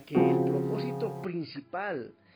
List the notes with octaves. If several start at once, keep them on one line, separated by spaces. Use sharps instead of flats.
C#3 F3 C4 F#4